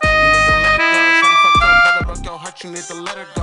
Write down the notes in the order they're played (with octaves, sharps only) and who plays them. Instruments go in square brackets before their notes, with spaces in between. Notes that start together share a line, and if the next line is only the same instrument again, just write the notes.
[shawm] D#5
E4
D6
F5